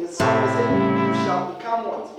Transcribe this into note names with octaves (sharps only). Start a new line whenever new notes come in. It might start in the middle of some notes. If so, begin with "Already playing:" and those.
A2 C3 E4
C#3 G3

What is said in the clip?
In some way, say, you shall become what?